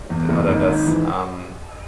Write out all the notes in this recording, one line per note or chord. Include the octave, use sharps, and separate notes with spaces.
E2
F#1
G#1 D#4
G#2
E3